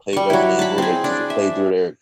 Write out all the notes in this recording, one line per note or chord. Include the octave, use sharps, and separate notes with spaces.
G3 C#6
F#3 E4
A5 B5
C4 G#4
D4
E5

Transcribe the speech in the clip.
played Resident Evil that just play through their